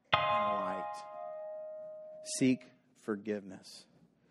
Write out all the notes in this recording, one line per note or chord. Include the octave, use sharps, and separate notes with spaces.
D#5 F5 G#5 C6 D#6